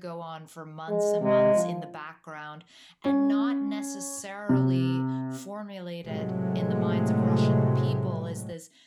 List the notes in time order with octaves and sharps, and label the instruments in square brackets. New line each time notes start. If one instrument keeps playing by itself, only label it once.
[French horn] G#3
[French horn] C3 [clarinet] G#3
[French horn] F3
[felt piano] C#4
C3
[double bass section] A2 C3 F#3 G#3 A3